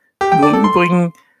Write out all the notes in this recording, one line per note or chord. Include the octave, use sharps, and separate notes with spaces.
G4
G5
D5
A4
C6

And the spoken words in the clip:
nur im Übrigen,